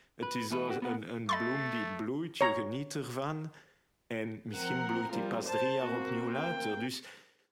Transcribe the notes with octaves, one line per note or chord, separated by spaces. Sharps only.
B4
E2 A3 B4
D3 F#4 G4
B3 A#4 F#5
A3 D#5 B5 C6 A6
C#5 A#5
F3 C4 A#4 F#5
G3 F4
C5 A5
A#3 C4 F#4
G5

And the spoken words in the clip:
Het is zo een, een bloem die bloeit, je geniet ervan. En misschien bloeit die pas drie jaar opnieuw later. Dus